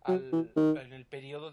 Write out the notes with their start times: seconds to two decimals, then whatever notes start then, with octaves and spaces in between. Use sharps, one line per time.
0.08 F#3
0.33 E3
0.56 D#3